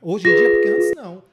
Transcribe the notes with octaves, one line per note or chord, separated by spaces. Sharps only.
F4 G#4 B4 A#6
F4